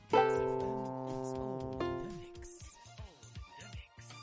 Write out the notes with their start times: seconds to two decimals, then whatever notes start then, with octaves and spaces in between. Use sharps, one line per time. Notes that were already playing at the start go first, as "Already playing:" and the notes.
0.13 C3 G4 A4 B4 B5
1.80 F4